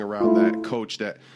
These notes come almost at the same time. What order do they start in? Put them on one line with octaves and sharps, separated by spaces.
F4 A3 E4